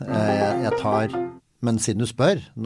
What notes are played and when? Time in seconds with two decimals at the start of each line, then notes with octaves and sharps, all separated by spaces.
0.07 C3 F3
0.28 G4
0.41 G4
0.50 F4
0.71 A#4
0.92 G4
1.13 F4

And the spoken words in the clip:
Eh, jeg, jeg tar, Men siden du spør,